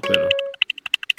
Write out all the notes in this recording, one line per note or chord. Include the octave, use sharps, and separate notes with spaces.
C#5